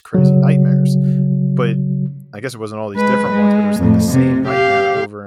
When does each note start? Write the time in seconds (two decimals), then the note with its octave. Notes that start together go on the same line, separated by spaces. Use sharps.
0.15 C#3 F#3
2.96 G#3 B4
3.32 G#3
3.80 F2 A2
4.10 C3
4.47 G4 F5